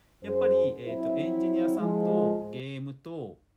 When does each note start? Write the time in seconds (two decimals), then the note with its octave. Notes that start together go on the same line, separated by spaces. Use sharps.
0.23 F#2 G#4 C5
0.87 F#3 C4 E4
1.79 F3 G#3